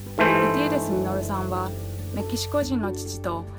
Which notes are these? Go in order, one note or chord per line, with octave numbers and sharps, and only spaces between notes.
G#2 E3 A3 C5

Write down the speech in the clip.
グティエレス・ミノルさんはメキシコ人の父と